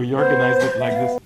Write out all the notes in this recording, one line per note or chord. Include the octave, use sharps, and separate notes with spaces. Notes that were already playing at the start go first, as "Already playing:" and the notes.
B3 C5
B3 E5
F5